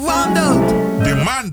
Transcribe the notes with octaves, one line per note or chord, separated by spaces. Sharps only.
C#4 G#5
F#3 G#3
C3 E4
A3 C#4
D#5 E6 G6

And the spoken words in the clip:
wandelt. The man